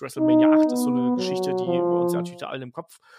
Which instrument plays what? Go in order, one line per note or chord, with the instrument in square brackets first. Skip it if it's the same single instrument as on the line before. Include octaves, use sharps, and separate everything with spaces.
[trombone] D#4
B3
F#3
F3